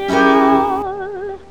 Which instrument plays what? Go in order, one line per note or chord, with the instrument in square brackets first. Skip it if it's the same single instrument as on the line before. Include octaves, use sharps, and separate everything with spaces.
[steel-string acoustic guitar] C#4 E4 F#4 G#4 A#4